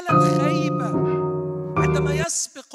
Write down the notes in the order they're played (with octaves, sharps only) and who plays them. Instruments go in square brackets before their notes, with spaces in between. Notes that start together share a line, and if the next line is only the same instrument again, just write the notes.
[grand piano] F#2 D3 F3 D#6
F#2 D#3 F#3
D#2 D#3 F#3 D6